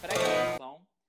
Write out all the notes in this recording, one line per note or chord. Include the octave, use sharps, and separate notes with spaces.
F3 A3 B3 D#4